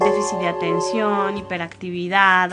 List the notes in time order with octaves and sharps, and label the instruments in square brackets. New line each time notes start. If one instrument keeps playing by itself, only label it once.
[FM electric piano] F#4 G#4 C#5 D5 A5 C6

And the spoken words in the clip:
déficit de atención, hiperactividad,